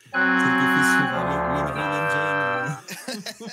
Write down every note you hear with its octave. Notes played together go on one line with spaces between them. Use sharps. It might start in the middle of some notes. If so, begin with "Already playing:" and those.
F#3 C4 G#5 F#6
D2 F3
G2 G5 E6